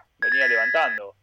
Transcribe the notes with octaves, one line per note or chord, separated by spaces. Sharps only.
G#6
A6
B6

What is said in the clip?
venía levantando.